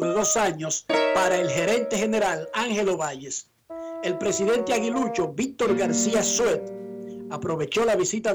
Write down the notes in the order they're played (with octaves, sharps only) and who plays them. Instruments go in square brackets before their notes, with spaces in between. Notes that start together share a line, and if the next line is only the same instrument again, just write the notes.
[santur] D#5
[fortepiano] D#4 A#4 [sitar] C#5 E5
[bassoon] E4
F#3
A#3
[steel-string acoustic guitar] A#2 F#3 G3 A#3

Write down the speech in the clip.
de dos años para el gerente general Ángelo Valles. El presidente aguilucho Víctor García Suet aprovechó la visita